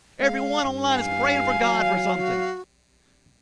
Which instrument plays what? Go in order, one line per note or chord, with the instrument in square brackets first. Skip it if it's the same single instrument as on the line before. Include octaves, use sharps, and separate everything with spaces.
[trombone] G#3 [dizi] F5
[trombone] G2
[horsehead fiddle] F5 [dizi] G#5
[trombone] F#3
[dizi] F#4